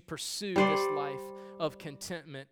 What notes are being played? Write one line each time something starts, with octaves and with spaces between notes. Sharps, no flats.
G3 C5 D5